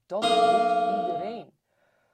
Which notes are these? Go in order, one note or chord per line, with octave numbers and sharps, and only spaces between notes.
B1 A#3 F5 C6 D#6